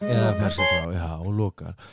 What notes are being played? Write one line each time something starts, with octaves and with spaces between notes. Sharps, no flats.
G#3 D#5
C#5 G#5 A5 C6